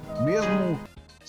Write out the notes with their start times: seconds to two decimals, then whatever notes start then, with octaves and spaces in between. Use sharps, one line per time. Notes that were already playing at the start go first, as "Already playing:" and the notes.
Already playing: D#3 G#3 B3
0.09 D#5
0.42 G#3 B3 D#4 G#4